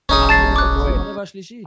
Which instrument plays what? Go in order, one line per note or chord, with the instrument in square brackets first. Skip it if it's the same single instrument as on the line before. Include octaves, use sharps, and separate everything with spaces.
[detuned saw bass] E1 [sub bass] A#1 [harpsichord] C#4 D#4 G#4
[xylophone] A5 A6 C7
D6 F#6